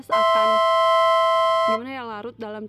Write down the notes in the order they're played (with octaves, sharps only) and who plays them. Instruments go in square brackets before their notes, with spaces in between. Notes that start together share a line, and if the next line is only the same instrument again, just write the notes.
[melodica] E5 C6